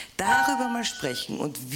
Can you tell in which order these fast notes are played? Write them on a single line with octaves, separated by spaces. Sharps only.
A#5 G5 F#6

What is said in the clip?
darüber mal sprechen und